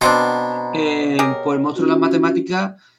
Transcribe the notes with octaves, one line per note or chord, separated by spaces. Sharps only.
B2 B3 C4 D4 C5 A#5 B5
G4 G#4 A#4 C#5
C#4 F4 F#4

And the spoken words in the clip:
Eh, pues el monstruo de las matemáticas